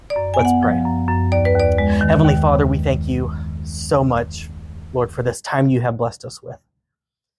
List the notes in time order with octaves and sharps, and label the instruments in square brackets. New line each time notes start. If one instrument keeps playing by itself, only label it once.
[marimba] D5
F#2
G#5
B3
F#5
F3
F#2
F#2
D#2 D5
B4
D#2
D5
G#3
D#3
D#2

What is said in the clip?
Let's pray. Heavenly Father, we thank you so much, Lord, for this time you have blessed us with.